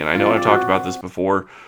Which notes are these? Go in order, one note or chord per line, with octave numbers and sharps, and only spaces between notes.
F4
C4
D5
F#4